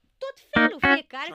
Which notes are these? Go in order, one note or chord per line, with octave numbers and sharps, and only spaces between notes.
A#3 D#4
C#4 F#4